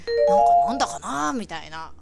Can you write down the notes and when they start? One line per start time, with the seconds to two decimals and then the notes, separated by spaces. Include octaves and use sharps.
0.07 A#4
0.17 D5
0.27 G#5
0.37 F5